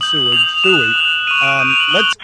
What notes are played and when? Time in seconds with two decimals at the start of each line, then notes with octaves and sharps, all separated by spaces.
0.01 D#6 G6 F#7
0.17 F#7
0.32 D#6 G6 F7
0.64 D#6 E7
0.69 F#6
0.95 D#6 F#6
1.27 C#6 F6 D#7
1.43 D7
1.59 D#6 G6 D#7
1.70 F7
1.80 F#7
1.91 D#6 F#6 G7